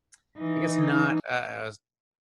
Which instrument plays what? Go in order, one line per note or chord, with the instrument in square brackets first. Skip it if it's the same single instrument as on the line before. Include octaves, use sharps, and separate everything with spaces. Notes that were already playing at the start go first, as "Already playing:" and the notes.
[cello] E3 D#4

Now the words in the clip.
I guess not, uh,